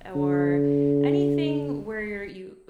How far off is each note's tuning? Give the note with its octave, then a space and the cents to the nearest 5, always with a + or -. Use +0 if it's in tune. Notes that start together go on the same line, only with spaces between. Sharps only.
D3 -45